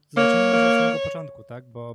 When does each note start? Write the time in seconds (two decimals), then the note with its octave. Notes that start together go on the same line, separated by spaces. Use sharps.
0.17 A#3 C#5
0.53 A#3